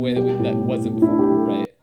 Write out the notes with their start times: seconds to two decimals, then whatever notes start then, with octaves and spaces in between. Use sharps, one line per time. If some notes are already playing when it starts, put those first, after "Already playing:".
Already playing: B2
0.16 G3 G4
0.39 A2
0.63 A2
0.85 A2
1.02 E4
1.07 D4
1.19 G4
1.31 G3
1.36 A4